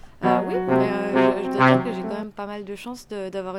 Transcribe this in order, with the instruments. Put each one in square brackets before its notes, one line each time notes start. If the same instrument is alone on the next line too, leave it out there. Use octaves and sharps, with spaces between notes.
[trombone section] B2 [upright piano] F#3
[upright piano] F#4
[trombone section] C3
[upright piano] C4
[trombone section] C3 [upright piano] F#4
[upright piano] C4
[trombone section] C3
[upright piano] F#3
A3